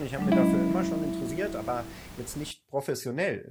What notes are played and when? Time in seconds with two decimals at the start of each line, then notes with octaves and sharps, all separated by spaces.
0.18 F#3 G#3 D4
0.32 C#4 E4 D#5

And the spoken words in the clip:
Ich habe mir dafür immer schon interessiert, aber jetzt nicht professionell.